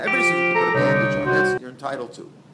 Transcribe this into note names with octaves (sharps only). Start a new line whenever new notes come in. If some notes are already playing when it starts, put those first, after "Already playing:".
F3 G4
A4 A#5
C2 D3 D#4 C#5
C2 D#4 F#4 C5